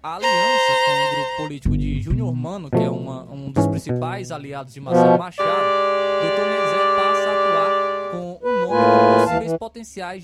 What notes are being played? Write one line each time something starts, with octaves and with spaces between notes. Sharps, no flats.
C5 A#5
G1
B2
B2 F3 A3
G#2 E3 C#4
B2
B2 F3
G#3 G4 D5
B4
A2 A#3 F4 B4 G#5
D#2 E3 F5 A5
E3